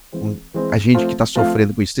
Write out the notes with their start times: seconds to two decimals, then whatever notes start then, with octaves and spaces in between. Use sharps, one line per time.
0.12 E3 G#3 C4
0.54 E3 G#3 C4
0.94 F3 A3 C4 F4
1.36 F3 A3 C4 F4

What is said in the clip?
com a gente que está sofrendo com isso.